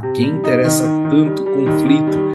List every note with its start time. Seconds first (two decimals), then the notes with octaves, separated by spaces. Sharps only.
0.03 C3
0.23 G3
0.44 D#4
0.64 D#3
0.84 D#3
1.05 D#3
1.26 G3
1.46 G3
1.66 D#3
1.88 D#3
2.07 G3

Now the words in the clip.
quem interessa tanto conflito?